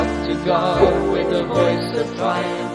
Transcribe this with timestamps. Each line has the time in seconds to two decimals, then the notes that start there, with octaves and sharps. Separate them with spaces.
0.80 G4 B4 C#5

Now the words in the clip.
To God with a voice of triumph.